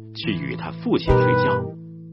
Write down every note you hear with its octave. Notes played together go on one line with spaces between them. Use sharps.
G2 B2 D#4 G4 A#4 B4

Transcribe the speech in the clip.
去与他父亲睡觉。